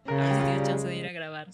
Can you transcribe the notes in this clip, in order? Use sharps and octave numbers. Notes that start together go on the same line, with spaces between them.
C#3 A#4
G#4
G4
F4
G3
G#3